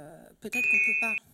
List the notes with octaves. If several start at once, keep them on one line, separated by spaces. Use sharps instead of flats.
D#7
E7
C#7